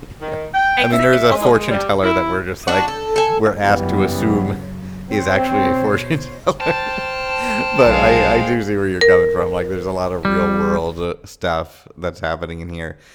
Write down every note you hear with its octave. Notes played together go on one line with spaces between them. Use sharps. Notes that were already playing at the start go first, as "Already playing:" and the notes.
D#3
G5
E5
G#3
G3
E4
D4 F#4
A4
A4 G#5
F#2 C#3 E3 F#3 G3 B3
B2 C4 C5 C#5
C5 G5 A5 F6
B1 G#3 F5
A#4
G3